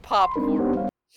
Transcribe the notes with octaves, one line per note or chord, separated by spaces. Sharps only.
B5 C6
G#3 C4 D4 D#4 A#4
B3 D4 G4 C5 C#5 F#5
G3 F5